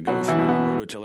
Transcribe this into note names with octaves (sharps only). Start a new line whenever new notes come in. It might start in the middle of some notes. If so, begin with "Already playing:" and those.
B2 F#3 F#4
E3 E4
B2
B3